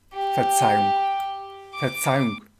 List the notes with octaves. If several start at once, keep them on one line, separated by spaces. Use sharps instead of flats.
G4
D6